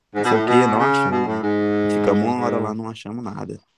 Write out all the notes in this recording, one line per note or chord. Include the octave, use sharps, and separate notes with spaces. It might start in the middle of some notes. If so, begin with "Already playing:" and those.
G#2
B2
A2
B2
C#3
B2
A2
G#2
G#2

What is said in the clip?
não sei o que, não achamos, né? Ficamos uma hora lá, não achamos nada.